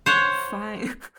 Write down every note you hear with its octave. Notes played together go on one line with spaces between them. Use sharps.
C5 C#5 F#5